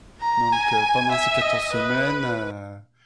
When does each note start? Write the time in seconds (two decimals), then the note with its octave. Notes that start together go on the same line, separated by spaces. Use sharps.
0.21 A#5
0.52 G#5
1.12 E5
1.42 D#5
1.73 B4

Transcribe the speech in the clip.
Donc euh, pendant ces 14 semaines, euh,